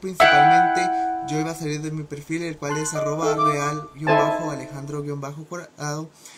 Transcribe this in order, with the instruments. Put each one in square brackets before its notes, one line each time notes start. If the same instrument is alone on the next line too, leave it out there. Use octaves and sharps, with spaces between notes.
[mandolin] E4 F#5 G5
[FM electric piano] A5 C6 F#6
D#5 D6
[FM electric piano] D#4 E5 F5 [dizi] A4
[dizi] D6
[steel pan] D#4 E4 A4 C5 G#5 A5